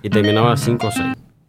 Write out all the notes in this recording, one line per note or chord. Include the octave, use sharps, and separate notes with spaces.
G#3
D#5
C#3
C#2
F5
C4